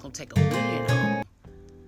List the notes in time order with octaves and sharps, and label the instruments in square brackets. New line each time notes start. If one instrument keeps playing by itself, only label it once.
[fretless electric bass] G2 D3 F#3 [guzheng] A3 A#3
[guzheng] A#2 C5 [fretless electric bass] B3
[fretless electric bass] B2 [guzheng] C#4 D#4 G#5
[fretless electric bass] G#3